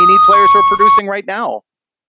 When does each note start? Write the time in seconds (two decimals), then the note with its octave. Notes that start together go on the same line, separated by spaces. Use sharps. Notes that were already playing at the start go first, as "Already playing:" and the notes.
Already playing: D#6
0.33 C#6
0.79 C#6